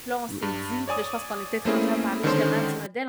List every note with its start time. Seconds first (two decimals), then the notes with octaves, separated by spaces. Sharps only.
0.42 G2
0.87 C#5 D5 G#5 D#6
1.65 A3 A#3 C4 C#4 E4 G#4
2.23 D3 D#3 G#3 C#4 A4 C5